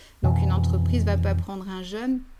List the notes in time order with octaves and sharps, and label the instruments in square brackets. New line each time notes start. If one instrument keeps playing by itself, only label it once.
[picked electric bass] F2 B2 E3